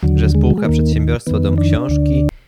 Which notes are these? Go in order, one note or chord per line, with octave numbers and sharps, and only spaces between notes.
D#2 D3 F#3
G#3
F#3
G#3
D#2 D#3 A#3
F2 D#3 B3
D4
D2 D3